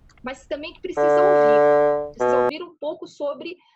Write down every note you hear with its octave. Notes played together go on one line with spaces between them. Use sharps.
D3
B2